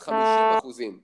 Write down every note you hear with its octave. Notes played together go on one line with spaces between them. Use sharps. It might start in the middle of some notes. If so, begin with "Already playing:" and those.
A3